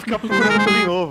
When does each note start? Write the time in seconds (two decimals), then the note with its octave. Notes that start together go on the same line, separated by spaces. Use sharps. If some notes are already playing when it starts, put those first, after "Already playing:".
0.31 G3 C5
0.40 B4
0.44 G#3
0.50 A#4
0.55 G#3
0.59 C5
0.67 G3 G#4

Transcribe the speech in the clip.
Ficar procurando pelo em ovo.